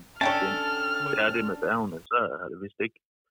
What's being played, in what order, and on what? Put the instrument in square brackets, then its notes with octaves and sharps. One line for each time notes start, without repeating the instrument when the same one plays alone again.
[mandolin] C#4 D4 A4 [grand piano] C#5 G5 [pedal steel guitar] A5 [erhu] F6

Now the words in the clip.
bekendt. Du har... Det er det med færgen, så har det vist ikke